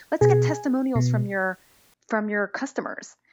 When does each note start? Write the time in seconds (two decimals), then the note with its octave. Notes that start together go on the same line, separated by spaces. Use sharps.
0.21 B2 G#4
0.95 B2